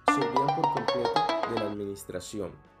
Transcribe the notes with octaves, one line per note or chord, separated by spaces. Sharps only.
D4
A#4
B5
G5
A#5
A3
C#5
A#4
G#4
E4
G#3
E4